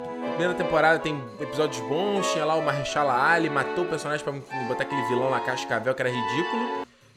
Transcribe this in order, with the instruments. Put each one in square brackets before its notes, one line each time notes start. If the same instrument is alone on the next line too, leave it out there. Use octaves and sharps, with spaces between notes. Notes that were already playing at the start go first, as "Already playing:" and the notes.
Already playing: [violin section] B3 E4 G#4
C5 D5
C5 D5
B4 C#5
C4 E4 A4 C5 D5
C#5 D#5
D5 E5
A3 D4 F#4 A4
C#4 F4 A4 G5 A5
A5 B5
G#5 A#5
A#3 C#4 F#4 A4 A5 B5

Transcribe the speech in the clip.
primeira temporada tem episódios bons, tinha lá o Marshall Ali, matou o personagem pra botar aquele vilão na cascavel que era ridículo.